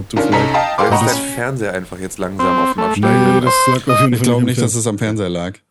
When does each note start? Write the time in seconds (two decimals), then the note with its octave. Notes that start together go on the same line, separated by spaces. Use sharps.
0.16 D#3 C#4 D4 F4 A#4
0.32 C2 C#4 D#4 A4 A#5 B6
0.54 D#5 F5 G5 A5 A#5
0.78 G#4 A#4 F5 G5 C6 D6
0.92 D#5 F#5 G5 A#5 B5 C#6
1.12 C#4
2.39 C4
2.78 A3
3.03 G3
3.47 C5
3.89 D#5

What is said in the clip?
ob du vielleicht. Vielleicht ist das- dein Fernseher einfach jetzt langsam auf dem absteigenden Nee, das lag auf jeden Ich Fall glaube am nicht, dass es am Fernseher lag.